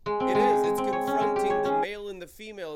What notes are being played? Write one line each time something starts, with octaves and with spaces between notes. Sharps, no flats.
G#3
C4
G#3
D#4
G#3
C4
C#5
C#4
G#3
G4
C#5
C#4